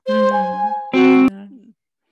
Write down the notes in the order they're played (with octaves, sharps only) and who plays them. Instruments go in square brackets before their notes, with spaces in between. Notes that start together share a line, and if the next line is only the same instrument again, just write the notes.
[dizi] C5
G#5
[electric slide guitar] C4 [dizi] F#4